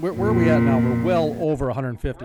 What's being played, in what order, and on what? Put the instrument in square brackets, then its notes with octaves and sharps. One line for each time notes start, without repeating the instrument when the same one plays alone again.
[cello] F2 A#2